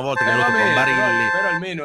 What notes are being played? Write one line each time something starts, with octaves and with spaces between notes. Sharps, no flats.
C5 A5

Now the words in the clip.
volta che eh, è venuto bene, con però, Barilli. però almeno